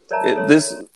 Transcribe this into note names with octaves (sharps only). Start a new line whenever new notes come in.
A#4 C#5 D5 E5 A5 A#5
A4 C#5 C6